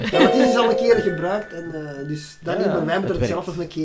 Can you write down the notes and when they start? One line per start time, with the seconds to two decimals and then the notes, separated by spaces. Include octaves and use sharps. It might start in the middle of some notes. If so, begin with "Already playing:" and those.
0.13 F#4 A4 A#4 C5 E5 F#5
0.91 F#6 A6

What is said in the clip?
ja, maar het is dus al een keer gebruikt. En, eh, dus dat Ja, niet, ja, wij moeten het zelf nog een keer.